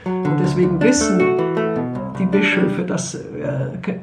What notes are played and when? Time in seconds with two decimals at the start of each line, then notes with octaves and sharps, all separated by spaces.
0.06 F#3
0.25 D3
0.44 D2
0.63 D2
0.81 D4
1.01 A3
1.20 F#4
1.39 E3
1.57 A3
1.76 B2
1.95 C2
2.15 C2
2.33 D4
2.53 G3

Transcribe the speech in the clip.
Und deswegen wissen die Bischöfe, dass äh,